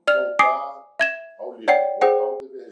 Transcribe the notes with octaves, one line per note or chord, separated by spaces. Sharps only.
D5 F6 F7
G#5 D6 D#6 C7
E5 G#6 E7
C#5 D5 F#5 G5 C7
G#4 C5 F#5 G5